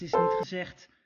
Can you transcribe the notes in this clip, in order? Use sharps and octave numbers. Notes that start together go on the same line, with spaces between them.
A4 C5